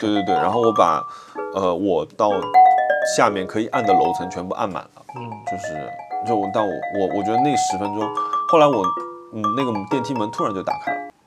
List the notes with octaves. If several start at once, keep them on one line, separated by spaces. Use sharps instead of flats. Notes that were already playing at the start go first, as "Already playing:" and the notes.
F5
F#5
B5
D#4 G#4 B4 A#5
B5
D6
D6
D6
D#4 G#4 B4
D4 G#4 B4
B5
F#5
F5
D#5
D5
D#5
F4 G#4 B4
F5
F5
F#5
A#5
D4 G#4 B4
G#5
D4 F#4 A#4 A#5
G#5
F5
D#5
F5
F5
G#5
D#4 G#4 B4 F#5
F#5
F5
D5
D#5
F5
D#5
D4 F4 A#4 F5
F#5
F#5
G#5
F#5
G#5
A#5
D#4 G#4 B4 B5
D6
D6
D6
B5
A#5
D6
F4 B4
D6
B5
G#5
D4 G#4 B4 A#5
A#5
D6
G#5
D4 F4 G#4 F5